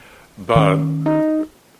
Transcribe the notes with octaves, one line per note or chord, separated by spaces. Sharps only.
D#3 C#4
D#4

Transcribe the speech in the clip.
But